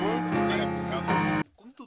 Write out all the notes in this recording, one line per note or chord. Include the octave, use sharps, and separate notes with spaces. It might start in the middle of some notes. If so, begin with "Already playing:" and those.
Already playing: A#1 G#2 F3 G#3 G#5
F2 C#3 F3 G#3
A#1 G#2 D#3 A#5